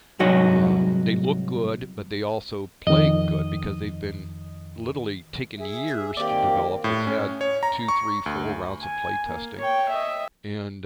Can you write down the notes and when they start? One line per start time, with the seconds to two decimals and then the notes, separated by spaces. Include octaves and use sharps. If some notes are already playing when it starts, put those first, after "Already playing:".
0.19 C2 G#2 F#3 F#4 C#5 D#5
2.87 F2 D#3 D#5
5.59 G#4 E5
6.17 D#3 A#3 C4 G4 D5
6.84 A2
7.07 C#4
7.41 C#5
7.63 A#5
7.88 C#6
8.26 D2
8.81 G#5
9.28 A#3
9.59 C#5 G5
9.89 D#5 E5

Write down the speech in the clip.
um, they look good, but they also play good because they've been literally taken years to develop. They've had two, three, four rounds of play testing, and